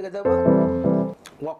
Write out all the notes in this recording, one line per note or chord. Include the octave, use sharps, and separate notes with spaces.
F2 A4 C5
C3 E3 G3
F2
C3 E3 G3